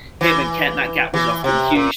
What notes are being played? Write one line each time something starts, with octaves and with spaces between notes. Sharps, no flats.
E3
E3
C3
A#2